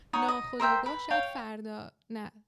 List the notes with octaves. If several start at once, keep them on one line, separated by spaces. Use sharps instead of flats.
D#4 C#5 F#5
D#5
A#4 C5 E5 G5
B4
C#5 F5 G5